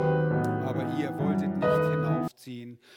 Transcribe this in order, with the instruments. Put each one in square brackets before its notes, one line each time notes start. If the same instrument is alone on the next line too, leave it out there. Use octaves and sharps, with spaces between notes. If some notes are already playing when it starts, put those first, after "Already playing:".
Already playing: [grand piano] D#2 D#3 F#3 C4 [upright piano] G4 B4
[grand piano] A2 F#3 B3 D#4
E3 B3 D#4
F#2 E3 G3
[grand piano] D#2 D#3 A3 E4 [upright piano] B4 D#5
[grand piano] E3 B3 E4